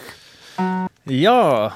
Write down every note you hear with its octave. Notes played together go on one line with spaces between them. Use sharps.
F#3